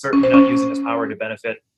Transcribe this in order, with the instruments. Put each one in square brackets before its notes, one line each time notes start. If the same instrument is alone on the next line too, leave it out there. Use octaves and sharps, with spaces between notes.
[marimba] C#4
C5
C#4